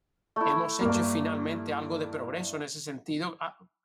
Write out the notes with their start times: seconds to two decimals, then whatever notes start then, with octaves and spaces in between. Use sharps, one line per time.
0.36 A3 E4
0.81 G2 A#3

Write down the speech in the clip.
Hemos hecho finalmente algo de progreso en ese sentido ah,